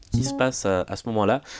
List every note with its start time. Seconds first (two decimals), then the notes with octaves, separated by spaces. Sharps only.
0.14 A#2
0.20 C3
0.26 C#4